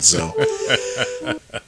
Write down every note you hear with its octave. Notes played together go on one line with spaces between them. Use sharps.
A5
A4
G4
C5
B4
D#4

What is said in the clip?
So,